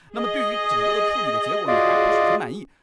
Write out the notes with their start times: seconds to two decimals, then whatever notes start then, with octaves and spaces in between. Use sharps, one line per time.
0.13 G#4 D#5
1.68 F4 F#4 G#4 D5 D#5